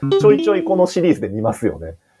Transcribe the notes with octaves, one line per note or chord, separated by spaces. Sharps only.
C#3
G4
D3
C#4
E4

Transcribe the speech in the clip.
ちょいちょいこのシリーズで見ますよね。